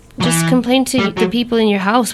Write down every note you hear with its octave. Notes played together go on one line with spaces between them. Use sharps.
F#3
E3
G3
F#3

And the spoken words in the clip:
just complain to the people in your house.